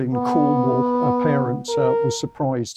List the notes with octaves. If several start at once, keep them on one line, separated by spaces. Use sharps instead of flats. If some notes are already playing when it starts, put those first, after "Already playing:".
B3
A#4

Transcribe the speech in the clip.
in Cornwall, a parent uh, was surprised